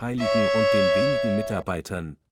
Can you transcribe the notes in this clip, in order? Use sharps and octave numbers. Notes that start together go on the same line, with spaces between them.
C#5 E5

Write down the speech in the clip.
Heiligen und den wenigen Mitarbeitern,